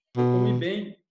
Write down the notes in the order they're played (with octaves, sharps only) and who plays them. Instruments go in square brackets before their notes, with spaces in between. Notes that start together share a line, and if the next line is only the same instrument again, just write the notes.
[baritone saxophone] B2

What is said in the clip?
eu comi bem